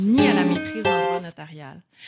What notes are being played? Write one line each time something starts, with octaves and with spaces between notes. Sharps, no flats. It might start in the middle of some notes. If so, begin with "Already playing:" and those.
F3 G#3 C#4 D4 G4
D#4
G4 C5 F5 A5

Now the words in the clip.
ni à la maîtrise en droit notarial.